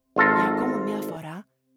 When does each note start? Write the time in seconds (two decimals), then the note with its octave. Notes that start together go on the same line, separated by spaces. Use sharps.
0.16 G#1 F4 A4 A#5